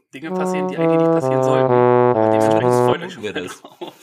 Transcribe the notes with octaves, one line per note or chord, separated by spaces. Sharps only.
F#3
E3
C3
B2
A2
B2